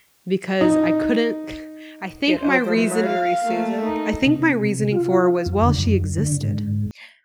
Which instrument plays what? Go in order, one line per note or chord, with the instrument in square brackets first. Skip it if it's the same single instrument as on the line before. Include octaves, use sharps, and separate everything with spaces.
[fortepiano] D#4
[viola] C5
E3
F5
A3 A#3
D#4
[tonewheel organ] C3
F4
F2
D3
F#2
D3
G#2